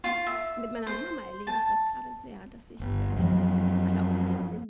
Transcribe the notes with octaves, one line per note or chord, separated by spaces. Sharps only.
F4
E5
C5
A5
G1
F#2 F3 F#3